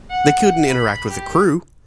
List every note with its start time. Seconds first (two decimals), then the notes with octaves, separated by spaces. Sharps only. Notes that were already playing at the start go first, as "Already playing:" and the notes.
0.10 F#5
0.69 B5
1.10 G4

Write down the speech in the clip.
They couldn't interact with the crew.